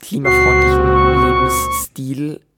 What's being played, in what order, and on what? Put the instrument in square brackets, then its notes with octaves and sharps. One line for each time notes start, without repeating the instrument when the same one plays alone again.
[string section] C#2 A#2 C4 [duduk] F#4 [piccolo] C7
[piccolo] C#6